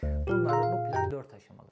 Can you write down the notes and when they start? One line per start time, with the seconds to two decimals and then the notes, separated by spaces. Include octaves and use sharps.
0.03 D2
0.27 A#2 F4 G4 F6
0.49 G#4 F5 A#5 C6 E6
0.63 F5
0.93 F#2 G4 G5 A#5 G6